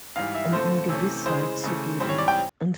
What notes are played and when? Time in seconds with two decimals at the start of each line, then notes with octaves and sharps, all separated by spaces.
0.16 G#2 E3 G3 F5
0.35 E5
0.52 D3 F3 A3 C4 C5
0.89 C3 E3 A3 C#4
1.26 C#3 E3 G#3 C5
1.64 C#3 E3 A3
2.00 G#2 E3 G3 C4 C5
2.09 C#5
2.18 D5
2.28 G5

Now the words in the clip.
um ihm Gewissheit zu geben und